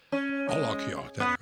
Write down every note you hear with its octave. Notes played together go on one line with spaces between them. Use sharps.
C#4
G#3
B3